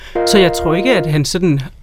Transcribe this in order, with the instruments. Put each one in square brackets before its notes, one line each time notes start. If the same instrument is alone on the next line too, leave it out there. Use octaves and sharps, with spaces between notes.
[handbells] F4 A#4 D#5 F5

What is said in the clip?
Så jeg tror ikke, at han sådan